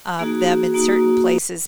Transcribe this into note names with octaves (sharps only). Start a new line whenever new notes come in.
A#3 D#4 F#4 G#4
A#3 D#4 F#4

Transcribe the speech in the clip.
of them in certain places